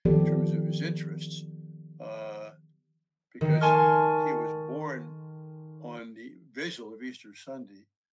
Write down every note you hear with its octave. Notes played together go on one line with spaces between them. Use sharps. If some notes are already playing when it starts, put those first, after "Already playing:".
D#3 F3 B3 G4 A4 D5
D#3
G#5 A5 C6 C#6 F6